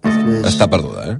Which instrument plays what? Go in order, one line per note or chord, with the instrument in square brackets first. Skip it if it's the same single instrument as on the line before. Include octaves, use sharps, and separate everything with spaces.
[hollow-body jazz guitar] D2 A3 A4 D#5